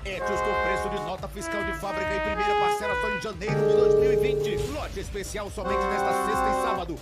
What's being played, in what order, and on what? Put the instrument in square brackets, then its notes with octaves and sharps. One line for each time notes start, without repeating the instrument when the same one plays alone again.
[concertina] G#3 F#4 [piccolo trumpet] C5
[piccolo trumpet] E4
D#4
G#4
B4
[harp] D3 G#3 G4
[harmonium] G3 C4 F#4 C5 F#5